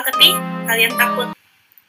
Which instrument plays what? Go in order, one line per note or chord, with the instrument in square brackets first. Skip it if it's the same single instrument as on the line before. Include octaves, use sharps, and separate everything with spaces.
[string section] F3 G#3 C4 [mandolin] D#5
[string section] F3 G#3 D#4 [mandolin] D5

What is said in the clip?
tapi kalian takut